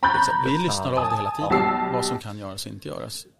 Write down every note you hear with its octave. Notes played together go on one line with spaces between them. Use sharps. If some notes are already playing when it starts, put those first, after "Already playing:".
A#5 B5 C#6 F#6 G6 A6
G#5 A5 D#6
B1 G3 A5 E6 C7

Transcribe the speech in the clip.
Liksom. Vi lyssnar Ja, av det hela ja. tiden, vad som kan göras och inte göras.